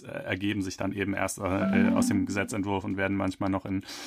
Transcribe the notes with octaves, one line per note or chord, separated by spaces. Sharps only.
G3
A#3
C#4
B3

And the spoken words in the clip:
äh, ergeben sich dann eben erst äh, aus dem Gesetzentwurf und werden manchmal noch in